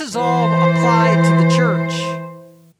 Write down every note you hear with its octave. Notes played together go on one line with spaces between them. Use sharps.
E3 C5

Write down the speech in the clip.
is all applied to the church.